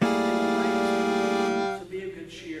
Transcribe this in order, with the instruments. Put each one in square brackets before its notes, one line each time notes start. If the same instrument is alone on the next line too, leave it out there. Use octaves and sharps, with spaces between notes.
[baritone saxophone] G3 [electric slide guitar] A3 A#3 E4 [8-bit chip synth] G#4 D5 [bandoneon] F5